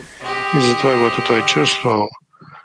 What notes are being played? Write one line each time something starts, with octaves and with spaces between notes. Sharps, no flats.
G#3 G4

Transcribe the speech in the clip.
И затова, когато той е чувствал,